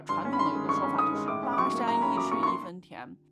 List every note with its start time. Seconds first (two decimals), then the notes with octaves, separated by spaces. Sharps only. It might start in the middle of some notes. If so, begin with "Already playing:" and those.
0.09 G2 C6
0.25 C#4
0.33 B5
0.39 D#3 C6
0.54 G#3
0.69 G2 C#6
0.83 C#4
0.98 D#3 D#6
1.13 G#3
1.28 A2 D6
1.43 C#4
1.53 D6
1.58 F#3 C#6
1.73 A#3
1.87 A2 A#5
2.02 C#4 B5
2.17 F#3 D6
2.31 A#3 C#6
2.43 C#6
2.47 C6